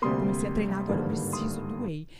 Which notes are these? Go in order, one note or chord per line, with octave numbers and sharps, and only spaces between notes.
D2 C3 G3 A#3 C6 D#6
G#1 G2 D3 G3 A#3
C6 D#6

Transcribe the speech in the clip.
comecei a treinar, agora eu preciso do whey.